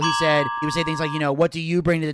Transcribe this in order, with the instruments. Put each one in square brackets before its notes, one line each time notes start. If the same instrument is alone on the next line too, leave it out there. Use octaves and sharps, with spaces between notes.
[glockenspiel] A#5 C6 D6 G#6